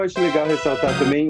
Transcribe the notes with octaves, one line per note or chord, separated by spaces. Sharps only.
C5 E5 G5
B4 E5
C#2 F#3 F5 D#6 G6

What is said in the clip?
acho legal ressaltar também,